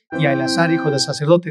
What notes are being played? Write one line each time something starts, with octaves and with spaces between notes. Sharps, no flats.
E3 C4 G5